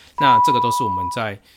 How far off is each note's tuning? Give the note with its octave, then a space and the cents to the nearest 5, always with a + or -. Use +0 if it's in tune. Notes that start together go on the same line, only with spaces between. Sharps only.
B5 -10